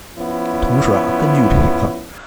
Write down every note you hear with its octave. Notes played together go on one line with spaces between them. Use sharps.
F3 B3 C#4 E4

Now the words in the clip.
同时啊，根据这个